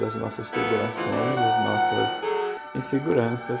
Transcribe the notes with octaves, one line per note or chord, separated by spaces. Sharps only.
A3 B3 E4 F4 A4 A#4
D2 E3 F3 G#3 B3 F4
D3 E3 C4 D4 E4 F#4
D#3 F3 D#4 F#5
F#3 G#4 A4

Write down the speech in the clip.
das nossas tribulações, das nossas inseguranças,